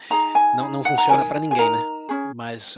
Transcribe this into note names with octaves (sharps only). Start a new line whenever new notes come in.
D#4 G#4 A#5
G#5
D#4 G#4
F#5
A#5
D#4 A#4 G#5
G#5
D#4 A#4 A#5
C#4 G#4